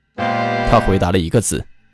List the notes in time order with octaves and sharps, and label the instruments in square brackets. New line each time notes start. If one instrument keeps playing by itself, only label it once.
[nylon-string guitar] A#2 [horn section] G3 G4 C5 [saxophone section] G#3 B3 [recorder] F5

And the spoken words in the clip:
他回答了一个字：